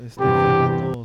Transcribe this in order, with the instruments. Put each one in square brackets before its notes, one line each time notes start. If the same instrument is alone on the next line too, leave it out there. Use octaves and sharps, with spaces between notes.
[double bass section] E2 G2 C3 [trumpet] G4